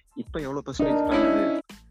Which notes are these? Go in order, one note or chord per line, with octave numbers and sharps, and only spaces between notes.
D4 D#4 A#4
C#4 D#4 E4